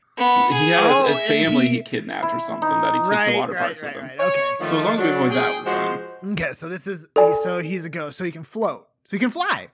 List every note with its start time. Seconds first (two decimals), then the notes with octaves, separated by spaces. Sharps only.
0.18 B3
0.53 G#4
1.04 E5
2.22 E4
2.62 D#4
4.20 C#5
4.60 D#3 F3 A3
4.97 F#3 D4
5.30 G#4 G5
5.65 F3 G#3 F#4 C5
7.16 A4 D5 G#5